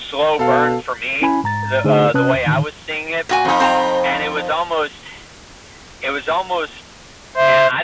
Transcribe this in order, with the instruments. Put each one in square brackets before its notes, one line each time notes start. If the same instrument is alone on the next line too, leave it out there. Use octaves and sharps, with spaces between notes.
[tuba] B2 [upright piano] A4 F5
[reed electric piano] C#4 E4 G#5 B5
G#2 A#5 A6
D3 A3 D#4 G#4 C5
C3 C#4 B4 A5 D#6 F#6
D2
A2 D3 D#3
[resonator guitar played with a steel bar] A#2 F#4 G#5
[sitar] F2 D#4
[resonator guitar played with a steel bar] C4 A5 A#5
[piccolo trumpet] C5 [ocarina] E5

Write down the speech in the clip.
slow burn for me, the uh, the way I was seeing it, and it was almost it was almost, and I